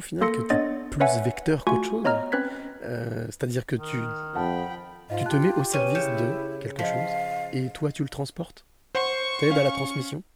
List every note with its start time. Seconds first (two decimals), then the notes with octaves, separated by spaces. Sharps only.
0.21 A#3 A4 C6 A#6 C#7
0.50 B3 D4 C#5 D#5 A6
1.00 B4 C#5 E5 F#5 G#5
1.67 A3 F4 F#4 G#5 C#6
2.04 B3 C#5 D#5 A#5 F6
2.32 C4 C#4 B4 F#6 G#6 B6
3.75 D#3
4.35 F2 F#5 G5 A5 B5
5.10 G#2 F4 D#5 F5
5.26 G4 A5 F#6
5.73 C#4 B4 C#5 D#7
5.95 C#3 E4 G6 C#7 E7
6.79 F3 D#5 F5 B6
8.95 C5 F#5 C6 C#6
9.50 C#4 F5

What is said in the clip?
final que tu es plus vecteur qu'autre chose. Euh, C'est-à-dire que tu, tu te mets au service de quelque chose et toi tu le transportes? T'aides à la transmission?